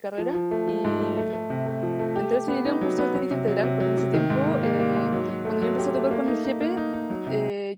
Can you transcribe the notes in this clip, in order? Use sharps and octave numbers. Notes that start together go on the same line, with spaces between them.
F3
F3
A3
F3
G#2
A3
A3
A3
C3
A3
F3
A3
G4
G4
B3
D#4
F#3
B3
F#3
C3
F#3
C3
F#3
C3
D#3
G#2
A#3
A#3
A#3
G#2
F#3
F#3
A3
F#3
G4
A3
A#3
D#4
D#4
A#3
D#4
D#4
F#3
C3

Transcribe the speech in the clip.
carrera y entre eso llegué a un curso de estética integral, porque en ese tiempo, eh, cuando yo empecé a tocar con el jefe, eh,